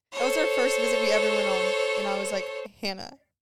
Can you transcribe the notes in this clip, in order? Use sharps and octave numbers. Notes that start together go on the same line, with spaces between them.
A4 C5 C#5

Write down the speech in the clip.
That was our first visit we ever went on, and I was like, Hannah,